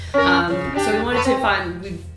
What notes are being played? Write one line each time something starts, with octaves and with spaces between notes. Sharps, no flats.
C#4 A#4
C#3
D4 G4
A3 B3 B4
C4